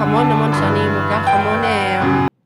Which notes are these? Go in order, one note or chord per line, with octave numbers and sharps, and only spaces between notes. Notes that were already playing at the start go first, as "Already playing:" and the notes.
Already playing: F#2 D3
A5
G2 E3
G5
F#5
F#2 C#3 F#3